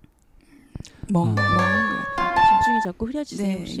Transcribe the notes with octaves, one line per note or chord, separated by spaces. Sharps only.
D5
C#5
F4
A5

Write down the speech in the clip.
멍 아. 멍한 것 같아요. 집중이 자꾸 흐려지세요 네, 혹시?